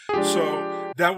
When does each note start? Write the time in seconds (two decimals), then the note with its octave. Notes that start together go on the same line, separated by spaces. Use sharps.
0.09 G#4
0.14 F3 G#3 D4 G4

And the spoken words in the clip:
So then